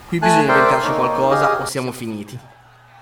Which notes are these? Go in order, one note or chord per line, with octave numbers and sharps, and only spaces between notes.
A3 G#5 A5 F#6
A#4 C5 D5 E5 G5 C6
A#3 D#4 C#5
G4 G#4 D#5 F5